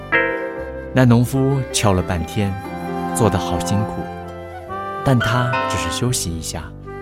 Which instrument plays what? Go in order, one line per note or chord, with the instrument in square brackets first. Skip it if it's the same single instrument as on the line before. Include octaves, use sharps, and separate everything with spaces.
[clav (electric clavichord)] E4 A#4 C5
[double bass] F3 C4
[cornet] G4
[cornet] E5 [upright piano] F6 F#6 G7
[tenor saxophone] C4 [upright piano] A#5 D#7 E7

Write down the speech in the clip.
那农夫敲了半天，做得好辛苦，但他只是休息一下，